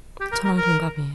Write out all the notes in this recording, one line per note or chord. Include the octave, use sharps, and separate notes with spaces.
G4
A#4
A#4
A#4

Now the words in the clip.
저랑 동갑이에요.